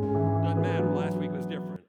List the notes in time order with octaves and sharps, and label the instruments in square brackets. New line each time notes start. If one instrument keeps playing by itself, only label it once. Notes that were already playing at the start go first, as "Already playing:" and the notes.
Already playing: [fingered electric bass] G#2 [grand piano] G#3 C#4
[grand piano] E3
E3
B3
F#3